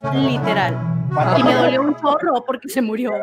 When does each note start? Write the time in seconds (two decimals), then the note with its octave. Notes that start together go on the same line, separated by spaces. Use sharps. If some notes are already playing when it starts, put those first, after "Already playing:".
0.03 C#3 A3 C#4
0.13 G#3 B3
0.22 C#3 F#3 A3
0.33 B3 D4
0.42 F#3 C#4 E4
0.62 B2
0.81 E3
1.01 C#3
1.10 F#4
1.19 B2 E4 G#4
1.39 A3